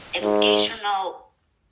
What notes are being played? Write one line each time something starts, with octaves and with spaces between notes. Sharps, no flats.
G#2